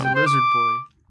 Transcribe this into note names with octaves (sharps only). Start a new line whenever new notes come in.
G5
C5
D6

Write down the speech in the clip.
he's a lizard boy.